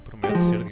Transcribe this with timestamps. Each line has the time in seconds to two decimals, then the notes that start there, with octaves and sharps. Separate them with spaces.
0.24 G4
0.29 G#3
0.35 F3